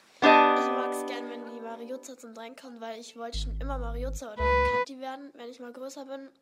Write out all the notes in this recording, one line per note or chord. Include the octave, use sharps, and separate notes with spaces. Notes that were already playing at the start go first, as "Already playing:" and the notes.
B3 D4 G4 D#5
G#1
C#2 B4